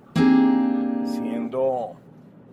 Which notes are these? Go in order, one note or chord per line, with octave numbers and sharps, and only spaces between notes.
A#3 C4 D4 D#4 G4 G#4